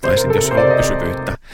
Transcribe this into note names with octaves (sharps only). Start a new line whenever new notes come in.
C3 C5
A#4
C3
A4
C3 A#4
C5
D5
C3
D#5
C3
C3